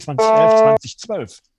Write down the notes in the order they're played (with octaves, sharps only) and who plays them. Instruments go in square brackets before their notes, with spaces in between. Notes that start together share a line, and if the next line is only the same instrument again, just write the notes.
[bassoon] A3